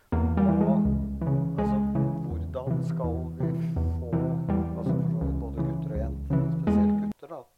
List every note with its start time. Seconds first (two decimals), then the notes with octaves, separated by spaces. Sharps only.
0.12 E2 A#3
0.37 G3
0.49 E3
0.61 G#3
0.85 C#2
1.21 E3
1.27 C#3
1.58 C#2 G#3
1.95 C#3 E3
2.31 E2
2.67 C3 E3
3.04 E2
3.40 C3 E3
3.76 E2
4.13 C3 E3
4.49 E2 G3
4.86 C3 E3
5.21 C#2
5.58 C#3 E3
5.95 C#2
6.30 C#3 E3
6.67 E2 G#3